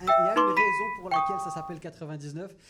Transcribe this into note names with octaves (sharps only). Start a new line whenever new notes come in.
E5 G5 E6
D#4 B4 C6 D6
B5 B6 D#7
G5 C#6 D#6